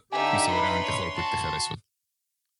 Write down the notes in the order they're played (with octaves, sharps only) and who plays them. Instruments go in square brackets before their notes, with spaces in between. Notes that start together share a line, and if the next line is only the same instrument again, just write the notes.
[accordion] D3 G4 [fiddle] D4 D#4 [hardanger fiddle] E5 [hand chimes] G#5
[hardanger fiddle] B4 B5 [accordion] C6
[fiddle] C#5
[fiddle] F#4 [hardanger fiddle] A5